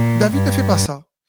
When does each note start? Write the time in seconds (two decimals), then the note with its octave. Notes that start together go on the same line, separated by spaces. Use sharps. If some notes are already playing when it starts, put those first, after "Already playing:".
Already playing: A#2
0.34 G2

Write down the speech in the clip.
David ne fait pas ça.